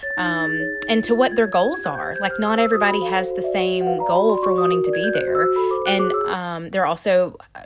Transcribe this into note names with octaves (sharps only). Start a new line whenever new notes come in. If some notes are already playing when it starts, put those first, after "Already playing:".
C#5 A6
D#4
A6
D#4
A6
G#4
C#5
D#4
C#5
F4
F4
A#4 G#6
C#5
G#6
F4
G4 G#6
C5 F#6
G6
G4 G#6
C5 G6
G4 F6
C5 E6
C5 E6
F#4 D#6
F#4 B5
A4 F5
C5
F#4
D5 E5
F#4
F#4
F#5
B4 F5
D5 A#5
F#4 B5
D5 C6
F#4 C#6
F#4 D#6
A#4
D5
G#6
F#4 G6
C5 F#6
F#4
E6
F#4
A4 B5
C5 D6
F#4 F#6
G#4 D6
C#5 E6